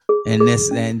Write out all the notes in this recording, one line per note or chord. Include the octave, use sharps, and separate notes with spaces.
G#4
G#4
C#4